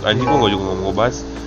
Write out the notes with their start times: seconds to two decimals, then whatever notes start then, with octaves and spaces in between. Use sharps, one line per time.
0.21 C#6
0.27 E4 A#4 C#5 G#5 B5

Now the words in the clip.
Anjing Iya. gua gak juga ngomong bahas.